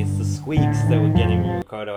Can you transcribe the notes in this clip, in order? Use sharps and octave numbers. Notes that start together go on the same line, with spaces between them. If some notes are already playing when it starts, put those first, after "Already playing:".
Already playing: G2 D3
A2 D3
D#3
F2 F3
F3